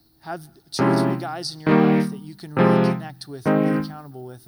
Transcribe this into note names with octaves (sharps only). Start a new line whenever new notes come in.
C3 F3 G#3 C#4 E4
D#3 G3 A#3
C3 F3 G#3
D#3 G#3 C4 D#4